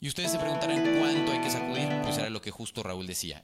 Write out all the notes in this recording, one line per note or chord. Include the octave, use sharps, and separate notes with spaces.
A3 E4
E3
E3
B3
B4
A3 D5
G5
A3
A5
B2 B5
B2
B3 A5
B3
D3 G5
B3 E5
D3 G5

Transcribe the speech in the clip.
Y ustedes se preguntarán cuánto hay que sacudir, pues era lo que justo Raúl decía.